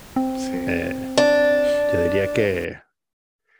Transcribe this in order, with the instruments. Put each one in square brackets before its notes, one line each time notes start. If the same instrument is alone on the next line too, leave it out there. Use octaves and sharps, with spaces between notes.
[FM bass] C4
[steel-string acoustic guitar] D4